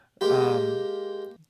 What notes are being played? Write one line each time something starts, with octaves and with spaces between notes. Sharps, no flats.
G#3 A#3 G4